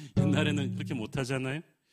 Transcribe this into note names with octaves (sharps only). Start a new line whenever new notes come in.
A2 C#3 F#3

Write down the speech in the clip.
옛날에는 그렇게 못하잖아요.